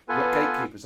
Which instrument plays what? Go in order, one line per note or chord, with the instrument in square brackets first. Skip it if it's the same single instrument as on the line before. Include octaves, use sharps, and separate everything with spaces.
[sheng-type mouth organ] B3 F4 A4 B4 G#5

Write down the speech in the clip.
you've got gatekeepers.